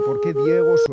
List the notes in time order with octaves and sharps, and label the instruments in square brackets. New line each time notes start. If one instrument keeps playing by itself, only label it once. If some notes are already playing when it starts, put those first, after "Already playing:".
Already playing: [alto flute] G#4
G#4
A#4